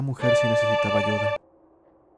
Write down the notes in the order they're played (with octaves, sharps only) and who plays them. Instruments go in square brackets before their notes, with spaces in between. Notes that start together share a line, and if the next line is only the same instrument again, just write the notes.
[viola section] D5 A5